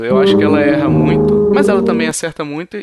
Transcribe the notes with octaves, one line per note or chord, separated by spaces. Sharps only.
G3
G#2
D4
D#3
D#2
G#3
G#3
G3
A#3
A#3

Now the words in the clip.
Eu acho que ela erra muito, mas ela também acerta muito.